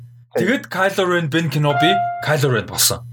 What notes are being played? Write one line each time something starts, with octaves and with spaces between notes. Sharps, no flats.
F5